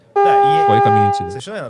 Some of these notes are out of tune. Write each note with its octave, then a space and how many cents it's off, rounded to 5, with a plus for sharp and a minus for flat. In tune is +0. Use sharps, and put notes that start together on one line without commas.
G4 +40